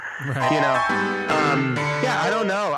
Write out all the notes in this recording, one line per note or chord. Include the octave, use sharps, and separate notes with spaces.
D#5 E5 G5 A5 B5 C6
G#5 C#6 E6 G6 A6
G#2 G3 B3
C3 D#3 A4 F6 C7 E7
D3 D4 B5 C#7
A#4 D#5